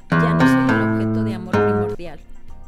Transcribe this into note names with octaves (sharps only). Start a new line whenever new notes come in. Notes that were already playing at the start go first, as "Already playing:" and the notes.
E2
C3
A2
G#2